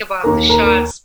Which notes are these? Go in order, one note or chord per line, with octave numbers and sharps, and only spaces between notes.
D#2 D#3 A#3 A#4 A#5
A#4 A#5
A#4 A#5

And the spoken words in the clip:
about the shards